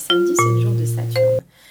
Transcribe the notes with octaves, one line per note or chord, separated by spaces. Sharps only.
F4
A#2
C5